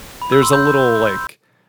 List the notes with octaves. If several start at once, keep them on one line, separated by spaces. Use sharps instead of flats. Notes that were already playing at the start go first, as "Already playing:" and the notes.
B5
E6
C6
G6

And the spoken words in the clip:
There's a little like